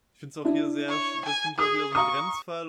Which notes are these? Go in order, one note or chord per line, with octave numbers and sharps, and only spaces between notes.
D4 E4
C#5
G#5
G#4 D#6
F5 A#5 C#6 D#6